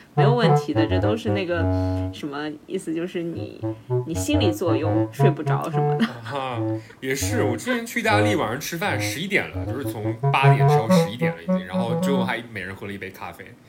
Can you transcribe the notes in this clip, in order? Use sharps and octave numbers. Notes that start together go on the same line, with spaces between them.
D3
C#3
E3
D3
A2
F#2
G#2
G#2
F#2
G#2
A2
B2
F#2
F#2
G#2
A2
G#2
A2
C#3
C#3
D3
A2
F#2
G#2
G#2
G#2
F#2
G#2
A2
A2
C#3
C#3
C#3
D3
F#3
E3
E3
F#3
F#3
E3
F#3